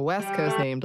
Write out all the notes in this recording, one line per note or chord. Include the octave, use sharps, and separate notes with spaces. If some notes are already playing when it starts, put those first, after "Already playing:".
G3
A3